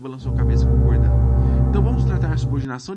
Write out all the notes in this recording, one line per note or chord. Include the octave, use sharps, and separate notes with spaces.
C2 A#2